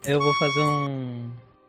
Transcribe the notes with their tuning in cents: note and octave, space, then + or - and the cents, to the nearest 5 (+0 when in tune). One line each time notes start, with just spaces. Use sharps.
C#6 +10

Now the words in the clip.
Eu vou fazer um